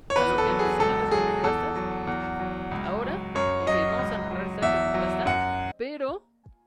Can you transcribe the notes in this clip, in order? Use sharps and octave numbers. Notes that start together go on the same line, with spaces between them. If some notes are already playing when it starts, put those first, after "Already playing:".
C#5
E2 B4
A4
F#3
G#4
C#2 A4
F#3 G#4
E2 A4
F#3
E2
F#3
C#2
F#3
F#2 C#5
F#3 D#5
C#2
F#3
E2 E5
F#3
F#2 F#5